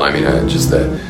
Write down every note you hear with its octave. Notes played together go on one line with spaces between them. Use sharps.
D#3
C#2 E3
C3
C#2 D#3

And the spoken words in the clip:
I mean uh, just the,